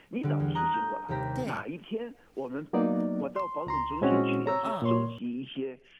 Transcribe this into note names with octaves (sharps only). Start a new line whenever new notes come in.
D3 G3
E2
A#5 D#6 F#6 G#6
G6
D#2 C3 G3 G4 A#5 B6
F#3 A#3 B3 D#4 D5
C6
C#2 A#5 C6
A#2 G#3 C4 C#4 E4 F#4
C#5 A#5 E6
A#2 A#3 C#5 C6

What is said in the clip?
你早提醒我了，对，哪一天我们我到保种中心去要去收集一些。